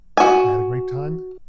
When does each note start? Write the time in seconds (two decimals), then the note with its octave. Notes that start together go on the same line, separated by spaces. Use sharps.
0.17 F#4 G#5